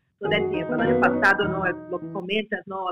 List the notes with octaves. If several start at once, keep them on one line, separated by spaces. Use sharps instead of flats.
F#2 D#3 F#3 G#4
F#4
D#4
B3
A#3
F#2 D#3 F#3 B3
C#4
D#4
E2 B2 F#3 D#4
D#4
E3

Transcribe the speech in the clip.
todo el tiempo. El año pasado, ¿no? Lo que comentas, ¿no?